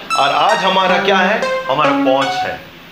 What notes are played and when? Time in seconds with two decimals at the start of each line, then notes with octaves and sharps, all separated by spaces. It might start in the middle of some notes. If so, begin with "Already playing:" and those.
0.10 E6
0.49 A#5
0.89 G3
1.42 C5
1.84 C#4
2.22 F#5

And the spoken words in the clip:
और आज हमारा क्या है? हमारा पहुँच है।